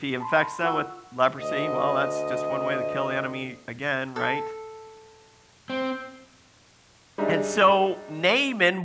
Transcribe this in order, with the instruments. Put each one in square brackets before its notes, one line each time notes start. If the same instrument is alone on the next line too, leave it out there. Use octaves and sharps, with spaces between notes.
[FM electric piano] A5 B5 C6
E4 F4 A#4 F#5 C#6 E6
[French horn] D2 [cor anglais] D#5
[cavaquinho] A4
[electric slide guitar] C4
[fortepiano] G3 G#3 D4 D#4 E5